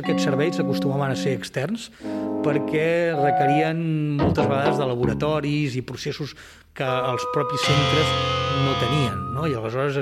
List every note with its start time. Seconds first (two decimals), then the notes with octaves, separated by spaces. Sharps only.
0.04 F#3 C#4 C5
2.02 G#2 G#3 A3 C4 D#4
3.15 E3 C#5 F5 F#5
4.19 G1 F2 E3 D#4 D#5
4.38 A2 G#3 B3 D4
4.65 G#3 D4 E4 F#4 B4
5.03 C#2
6.87 B4 D#6
7.64 F2 C3 C4 B4 F5 E6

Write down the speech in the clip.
aquests serveis acostumaven a ser externs, perquè requerien moltes vegades de laboratoris i processos que els propis centres no tenien, no? i aleshores